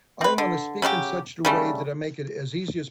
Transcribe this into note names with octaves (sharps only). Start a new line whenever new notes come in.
C4 B4
D3
C#3 F#3 F4 G4
C#3 G3 A3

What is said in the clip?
I want to speak in such a way that I make it as easy as